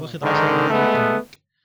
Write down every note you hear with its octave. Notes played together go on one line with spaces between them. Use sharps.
G#2 D3 D#3
G#3 A3 B3